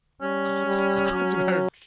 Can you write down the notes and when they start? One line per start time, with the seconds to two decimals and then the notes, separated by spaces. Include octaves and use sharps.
0.22 G3 C#4
0.66 G3
1.11 F#3